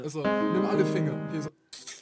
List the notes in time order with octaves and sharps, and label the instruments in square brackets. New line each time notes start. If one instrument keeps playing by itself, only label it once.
[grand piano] G#3 [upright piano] C4
[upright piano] D#4
G3
D#3